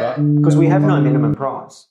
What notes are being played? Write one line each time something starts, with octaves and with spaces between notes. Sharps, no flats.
D3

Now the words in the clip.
that? Because we have no minimum price.